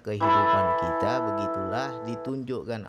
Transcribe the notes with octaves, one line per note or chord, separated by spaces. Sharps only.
E3 E4 A4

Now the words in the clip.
kehidupan kita? Begitulah ditunjukkan